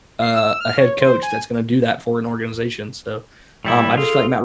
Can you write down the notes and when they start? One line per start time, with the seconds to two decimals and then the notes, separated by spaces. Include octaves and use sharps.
0.21 C7
0.35 E6
0.61 F6
0.78 C#5
1.01 C5
1.23 G#5
3.65 A2 G3 E4
3.97 F4 G#4 A4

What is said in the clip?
uh, a head coach that's going to do that for an organization. So um, I just feel like Matt